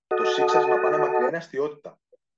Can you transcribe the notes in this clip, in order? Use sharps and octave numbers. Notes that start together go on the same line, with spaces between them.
F#4 A4 D#5